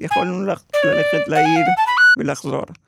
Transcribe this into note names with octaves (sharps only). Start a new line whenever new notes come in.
G#5
D5
C#5
D5
F#5
G#5
F5
F#5
A5
B5
F#6